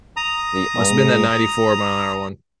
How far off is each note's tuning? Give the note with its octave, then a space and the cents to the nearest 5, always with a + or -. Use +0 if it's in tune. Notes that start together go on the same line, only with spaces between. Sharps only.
A#5 +0 D#6 +0